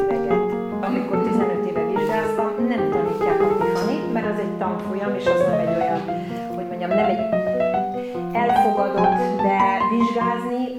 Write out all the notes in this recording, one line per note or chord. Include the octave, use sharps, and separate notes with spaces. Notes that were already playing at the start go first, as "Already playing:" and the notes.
Already playing: G4
A#3
F#3 G#4
A#3
G#3
B3
F#3 A4
A4
A#3
G#4
G3 G#4
A#3 G#4
D#3 A#4
A#4
G#3
A4
G#3 G#4
C4
D#3 G4
G#4
G3
A4
E3 G#4
G4
G3 G#4
A4
F3 A#4
G#3
F3
G#3
F3
G#3
G#3
B3
F3 C5
C#5
A3
D#5
E3 E5
F#5
G3
F3 F5
A#3
F3
A3
F3 E5
F#5
F5
A3
E5
F#3 D#5
D#5
B3
E5
G3 F#5
B3
F3
G#3
F#5
G#3 G5
C4
F#3 G#5
G5
G#5
B3
G3 A5
A#3 B5
G3 C6
A#3 C6
F#3 C6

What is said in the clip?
üveget. Amikor 15 éve vizsgáztam, nem tanítják a tiffany mert az egy tanfolyam, és az nem egy olyan, hogy mondjam, nem egy elfogadott, de vizsgázni